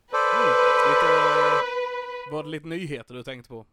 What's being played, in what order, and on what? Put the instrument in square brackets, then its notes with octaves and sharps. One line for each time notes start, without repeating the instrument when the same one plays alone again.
[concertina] A4 C5 D5 [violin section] B4